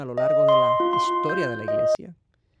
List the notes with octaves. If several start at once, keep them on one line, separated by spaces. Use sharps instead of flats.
D#5
C6
F4
C6
G6
D#5